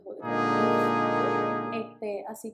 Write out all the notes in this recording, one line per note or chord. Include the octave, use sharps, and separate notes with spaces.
A#2 D3 G#3 A#3 D#4 G#4